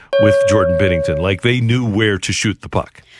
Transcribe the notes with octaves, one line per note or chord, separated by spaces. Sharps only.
C#5